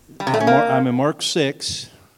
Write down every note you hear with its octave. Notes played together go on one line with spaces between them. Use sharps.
G3
C3
A3
C#4
A#3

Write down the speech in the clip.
uh, Mar- I'm in Mark 6,